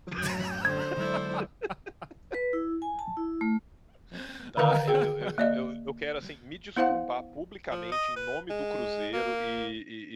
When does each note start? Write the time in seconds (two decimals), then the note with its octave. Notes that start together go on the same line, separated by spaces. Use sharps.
0.18 F#2 A2 F#3
0.65 D3 C5 G#6
0.97 D3 F#3 G#3 E4 A4 D5
2.34 B4
2.53 E4
2.82 G#5
2.99 A5
3.17 E4
3.41 A3
4.57 D3 D#3 A#4 B4 F5 A#5
4.87 G#4 G5
5.38 A#3 D5 D#5
6.77 B3 E4 C5 F5 F#5
7.71 F3
7.92 D#5
8.16 B4
8.50 G#3
9.14 A#3